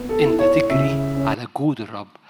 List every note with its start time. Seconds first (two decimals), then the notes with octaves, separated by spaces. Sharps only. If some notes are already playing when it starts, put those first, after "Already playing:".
Already playing: B3
0.09 A4
0.24 E4
0.39 C#5
0.70 C#3 E5
1.16 C#4